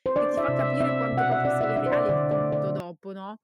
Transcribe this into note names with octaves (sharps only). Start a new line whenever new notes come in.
C5
D4 D5
E5
C3
E5
C4 E5
B2
F#5
E5
D4 D5
E5
D4 E5
C5
D5
D3 D5
D5
A3
D5